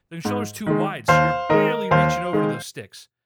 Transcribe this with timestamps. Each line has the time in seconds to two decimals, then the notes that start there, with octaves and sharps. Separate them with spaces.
0.25 G#2
0.67 D#3 G#3
1.08 D#2 C5 F5
1.49 D#3 G#3 A#4 D#5
1.91 D#2 C5 F5
2.33 D#3 G#3